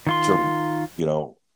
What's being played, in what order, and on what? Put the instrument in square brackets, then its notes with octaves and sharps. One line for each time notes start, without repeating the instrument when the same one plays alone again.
[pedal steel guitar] D#3 F4 C6